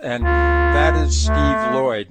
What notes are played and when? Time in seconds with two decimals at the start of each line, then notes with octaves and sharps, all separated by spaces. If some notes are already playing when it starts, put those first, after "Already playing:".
0.22 D2 F4
1.22 A3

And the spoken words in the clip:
And that is Steve Loyd.